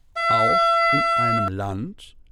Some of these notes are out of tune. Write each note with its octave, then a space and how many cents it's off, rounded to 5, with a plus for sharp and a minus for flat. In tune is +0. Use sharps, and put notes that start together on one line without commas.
E5 +35